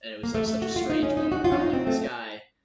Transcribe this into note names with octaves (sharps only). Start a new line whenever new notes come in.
A#3
A3
A3
F#4
F4
D#4
C#4
D#4
F#4
F4
C#4
D#4
C4
A3